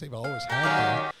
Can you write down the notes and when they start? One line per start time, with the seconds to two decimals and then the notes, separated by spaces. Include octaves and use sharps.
0.24 F5
0.49 G4 G5 A#5
0.63 D#3 F#3 C#4 D5 F5 F#5